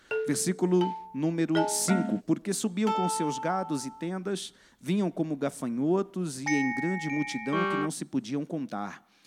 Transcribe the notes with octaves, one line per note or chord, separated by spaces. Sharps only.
A4
A5
G#4 D#5 G#5 A5
G3 A3 C4
A4
G#5 A#6 C#7
D7
G3 C#6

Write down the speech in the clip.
Versículo número 5: Porque subiam com seus gados e tendas, vinham como gafanhotos e em grande multidão que não se podiam contar,